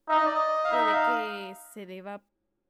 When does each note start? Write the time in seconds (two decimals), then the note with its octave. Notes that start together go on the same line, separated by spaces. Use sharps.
0.09 D#4 E5
0.17 D#5
0.26 D5
0.34 D#5
0.64 F5
0.71 D#4 E5
0.93 F5